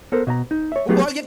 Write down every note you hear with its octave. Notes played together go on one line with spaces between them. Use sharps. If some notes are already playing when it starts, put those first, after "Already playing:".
B3 A4 A#4 C5
B2 E5 A#5
D#4
C#5 E5
F#3 A3 B3 G4 G#4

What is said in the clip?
Hubo alguien